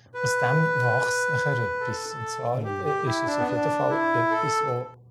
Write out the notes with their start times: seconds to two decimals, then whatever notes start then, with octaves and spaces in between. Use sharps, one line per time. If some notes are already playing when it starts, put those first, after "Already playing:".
0.14 B4
1.81 A4
2.08 A4
2.64 G4
2.85 G4
3.05 E4
3.27 D4
3.39 B3
3.48 D4
3.90 E4
4.31 A4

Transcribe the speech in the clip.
aus dem wächst nachher etwas. Und zwar mhm. ist es auf jeden Fall etwas, das